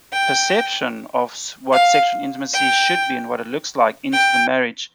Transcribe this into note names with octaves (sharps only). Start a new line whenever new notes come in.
G5
F5
G5
G5